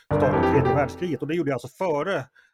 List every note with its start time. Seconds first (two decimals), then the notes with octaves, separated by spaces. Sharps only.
0.11 G1 A#4 D5
0.22 A4 C5
0.32 F2 E3 G4 A#4
0.43 G4
0.54 F1 A4
0.65 G4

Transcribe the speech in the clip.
starta tredje världskriget och det gjorde jag alltså före